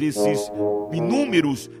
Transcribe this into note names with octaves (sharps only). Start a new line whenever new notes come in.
G#2
G#2
A#2